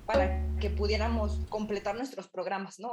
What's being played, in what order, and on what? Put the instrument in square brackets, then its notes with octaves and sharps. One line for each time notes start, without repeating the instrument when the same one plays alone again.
[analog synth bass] D2 [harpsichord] C#4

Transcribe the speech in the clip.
para que pudiéramos completar nuestros programas, ¿no?